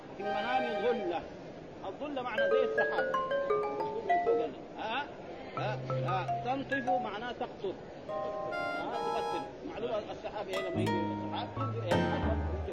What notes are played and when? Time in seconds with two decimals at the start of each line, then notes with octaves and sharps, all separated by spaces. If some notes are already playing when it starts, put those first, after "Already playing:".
0.22 G#4 D#5 G5
2.38 C#5
2.51 A4
2.78 D5
2.98 C5
3.14 C6
3.31 C#5
3.50 G#4
3.63 G#5
3.80 A5
4.09 F5
4.27 A#4
5.57 C3
5.90 C3
6.08 D#6
6.28 F5
6.72 G#6
6.87 F#5
8.09 D5 D#5 G5 C6
8.52 D4 F5
8.93 A#4 G#5 A5 B5 E6
10.53 E5 D#6
10.73 A1 D#3
10.86 G#2 A#4
11.56 A2 C#6 E6
11.91 F#1 F3 B3 C4 D#4 A4 D#5 G5
12.23 D#2 G#3 D4